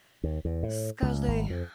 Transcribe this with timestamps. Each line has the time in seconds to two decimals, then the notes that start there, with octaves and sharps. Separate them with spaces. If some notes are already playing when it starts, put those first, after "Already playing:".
0.24 D#2
0.45 E2
0.63 A2
1.02 C#2
1.28 G#1
1.50 F2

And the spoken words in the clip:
с каждой